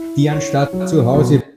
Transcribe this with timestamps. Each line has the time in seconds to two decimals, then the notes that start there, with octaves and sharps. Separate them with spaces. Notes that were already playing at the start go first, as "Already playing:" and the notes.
Already playing: E4
0.31 C#5
0.73 F#3
1.14 B2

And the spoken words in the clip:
die anstatt zu Hause